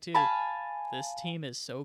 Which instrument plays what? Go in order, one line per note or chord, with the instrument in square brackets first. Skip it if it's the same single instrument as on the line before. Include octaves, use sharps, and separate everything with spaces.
[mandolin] F5 G#5 A5 B5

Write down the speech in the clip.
too. This team is so